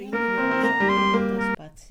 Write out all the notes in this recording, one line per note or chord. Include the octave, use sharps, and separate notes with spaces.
A#3 A#4
C4
C4
A#3 A#5
G3
C6
G3
A#3
A#4